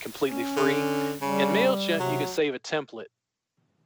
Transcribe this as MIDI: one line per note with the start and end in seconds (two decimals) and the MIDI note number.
0.21 1.17 61
0.57 1.13 50
1.21 1.72 49
1.21 1.99 55
2.00 2.21 48
2.00 2.31 54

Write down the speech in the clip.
completely free. In MailChimp, you can save a template.